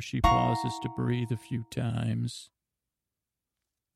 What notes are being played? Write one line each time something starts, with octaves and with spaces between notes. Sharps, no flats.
E4 F5 F#5 A#5 C#6